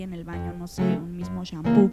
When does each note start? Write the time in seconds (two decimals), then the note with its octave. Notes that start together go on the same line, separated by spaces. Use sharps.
0.33 F2
0.78 C#3 F#3 A3
1.21 F#2
1.64 C#3 E3 G3 A#3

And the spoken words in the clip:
en el baño, no sé, un mismo shampoo